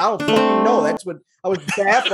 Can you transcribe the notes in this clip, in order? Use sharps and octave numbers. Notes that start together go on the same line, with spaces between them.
D4
A3
C4